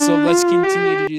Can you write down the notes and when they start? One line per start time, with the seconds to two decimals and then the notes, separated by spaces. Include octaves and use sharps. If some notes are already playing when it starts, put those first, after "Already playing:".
Already playing: D4
0.26 F4
0.63 G4